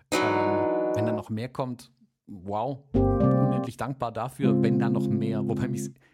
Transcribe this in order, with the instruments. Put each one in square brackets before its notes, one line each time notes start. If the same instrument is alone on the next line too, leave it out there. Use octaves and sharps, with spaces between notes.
[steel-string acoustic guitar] D3 E3 F#3 D#4
[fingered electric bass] G1 [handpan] A#3 C4 G4
[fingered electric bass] C3 G3 A3 [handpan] C4 D5
[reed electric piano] C#3 G#3 C4 F4